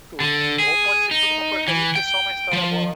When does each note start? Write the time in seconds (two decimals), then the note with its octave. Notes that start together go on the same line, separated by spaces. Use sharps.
0.20 D3
0.60 G#4
1.11 D#4
1.68 E3
1.95 G5
2.53 F3